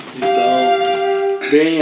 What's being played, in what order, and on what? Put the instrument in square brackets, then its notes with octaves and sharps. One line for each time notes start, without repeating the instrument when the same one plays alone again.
[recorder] G4 [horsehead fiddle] F5